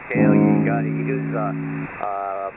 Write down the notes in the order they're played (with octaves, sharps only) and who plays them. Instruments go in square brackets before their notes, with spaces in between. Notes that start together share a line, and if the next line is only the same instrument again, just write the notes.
[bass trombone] G#2 [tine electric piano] D#3 A3 C#4 F#4